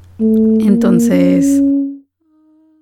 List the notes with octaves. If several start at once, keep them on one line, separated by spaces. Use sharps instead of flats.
A3
A#3
C#4